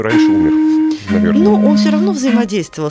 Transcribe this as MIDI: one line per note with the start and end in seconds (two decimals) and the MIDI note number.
0.11 0.91 63
1.08 2.11 56
2.27 2.39 57